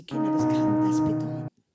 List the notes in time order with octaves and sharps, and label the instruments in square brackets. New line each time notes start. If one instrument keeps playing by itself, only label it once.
[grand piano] C#3 [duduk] D#4
[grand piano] B2
B2
D#3